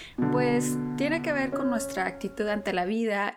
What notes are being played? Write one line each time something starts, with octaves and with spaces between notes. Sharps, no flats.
B2 D3
C#4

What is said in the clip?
pues tiene que ver con nuestra actitud ante la vida